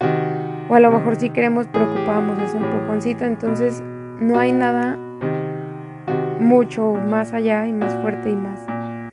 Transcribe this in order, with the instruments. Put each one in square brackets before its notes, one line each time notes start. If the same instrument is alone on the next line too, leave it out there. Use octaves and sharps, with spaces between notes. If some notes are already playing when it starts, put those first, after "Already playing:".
[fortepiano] C3 D#3 F#4
C3 D#3
A2 E3 G#4
G4
F#4
G#4
A2 E3 G4
B2
B2 F#4
C3 D#3
C3 D#3 F#4
A#2
A#2 F#4
A#2